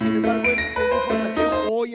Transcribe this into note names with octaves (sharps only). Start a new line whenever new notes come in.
A2
A3
D7
A#6
B4
C5
A3
D#4
C5